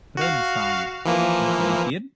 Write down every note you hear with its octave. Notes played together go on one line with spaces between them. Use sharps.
F#4 F5
E3 F3 A#3